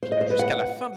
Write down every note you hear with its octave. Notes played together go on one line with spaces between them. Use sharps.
C5
D#5
C5
B4
F#5